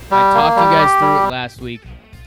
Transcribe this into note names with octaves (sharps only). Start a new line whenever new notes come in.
G3
A#3
G3
G4
G3